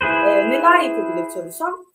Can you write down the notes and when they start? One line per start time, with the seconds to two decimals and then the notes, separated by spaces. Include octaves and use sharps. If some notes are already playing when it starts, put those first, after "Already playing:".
0.01 E4 G#4 B4 C5